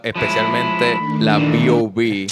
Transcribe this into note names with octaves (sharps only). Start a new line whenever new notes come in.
F3 G#3 E4 B5
D#3 A3 D4
A#2 E3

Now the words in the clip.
especialmente la BOB.